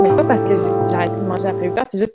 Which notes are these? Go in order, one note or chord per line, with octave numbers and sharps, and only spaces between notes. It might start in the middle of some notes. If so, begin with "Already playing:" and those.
Already playing: F4 G4
A2
A4
G3
F4
A2